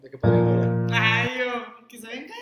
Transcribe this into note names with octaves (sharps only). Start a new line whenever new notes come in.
A#2 F3 A#3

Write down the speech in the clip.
¿De qué podrían hablar? Ay, yo, que se venga.